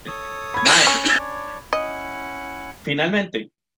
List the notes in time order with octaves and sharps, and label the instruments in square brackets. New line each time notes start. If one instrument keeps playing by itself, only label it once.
[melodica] A4 C#5 D#6
[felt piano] B5 G#6
[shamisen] C#4
[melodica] D4 C#5 D5
[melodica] C#4 E4 F#5 [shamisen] D#5